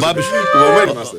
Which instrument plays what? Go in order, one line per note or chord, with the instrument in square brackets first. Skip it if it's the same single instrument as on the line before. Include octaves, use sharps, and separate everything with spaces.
[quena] C5
[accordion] D5
[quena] D#6
G#4